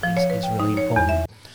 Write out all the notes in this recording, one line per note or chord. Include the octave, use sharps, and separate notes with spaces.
F3
C#5
B4
G5
D#4
C#5
E2
E5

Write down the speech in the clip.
is, is really important.